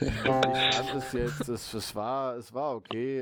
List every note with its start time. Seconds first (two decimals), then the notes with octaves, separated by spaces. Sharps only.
0.08 A2
0.27 C3
1.19 D3